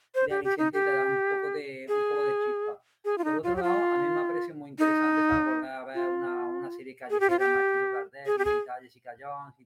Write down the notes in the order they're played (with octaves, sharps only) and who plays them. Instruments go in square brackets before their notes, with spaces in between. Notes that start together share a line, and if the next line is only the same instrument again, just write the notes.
[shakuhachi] C5
G4
G4
D#4
G4
G#4
G#4
F4
D#4
F4
G4
F4
D#4
F4
G#4
G4
F4
G4
G#4
G4
G#4